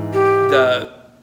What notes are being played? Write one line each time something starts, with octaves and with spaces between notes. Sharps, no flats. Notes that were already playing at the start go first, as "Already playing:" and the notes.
Already playing: G#2 E3 G#3 E4
G4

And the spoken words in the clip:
the